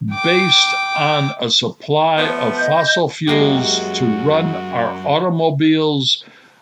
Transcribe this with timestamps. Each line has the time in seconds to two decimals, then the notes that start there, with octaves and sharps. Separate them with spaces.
0.12 G5 D6
2.18 F3 A3 B3
2.59 D#5 G6
3.27 F#2 G#3 A#3 F#4 G4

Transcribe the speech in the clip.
based on a supply of fossil fuels to run our automobiles,